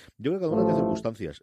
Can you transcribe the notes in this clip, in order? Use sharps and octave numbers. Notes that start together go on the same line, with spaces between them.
A1 A2 F3 A3